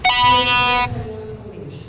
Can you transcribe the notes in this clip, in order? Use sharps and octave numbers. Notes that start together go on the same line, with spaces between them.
F#5 B5